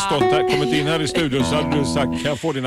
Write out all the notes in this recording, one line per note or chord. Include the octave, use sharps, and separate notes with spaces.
F#4
E2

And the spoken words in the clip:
stått här, kommit in här i studion så hade du sagt, kan jag få din